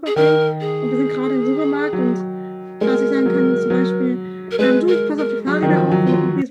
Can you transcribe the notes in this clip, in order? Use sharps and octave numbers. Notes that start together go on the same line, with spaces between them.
G#4
D#3 A#4
G#4
F#3
G#3 A#4
F#3
F#3
A#4
G#3 B4
A#4
A#4
F#3 G#4
D#3
F3
F#4
F#3
F4
F#3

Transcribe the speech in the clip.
verbringen und wir sind gerade im Supermarkt und dass ich sagen kann, zum Beispiel, ähm, du, ich passe auf die Fahrräder auf und gehe jetzt